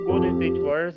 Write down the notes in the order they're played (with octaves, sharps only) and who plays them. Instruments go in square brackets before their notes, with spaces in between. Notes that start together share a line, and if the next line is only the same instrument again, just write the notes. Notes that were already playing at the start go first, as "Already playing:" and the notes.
Already playing: [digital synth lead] G4
[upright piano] F2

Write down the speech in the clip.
Golden State Warriors